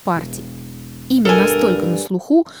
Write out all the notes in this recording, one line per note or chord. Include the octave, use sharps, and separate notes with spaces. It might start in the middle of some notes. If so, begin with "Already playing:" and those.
E1
G2 A4 A#4 G#5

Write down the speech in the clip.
партий. Имя настолько на слуху,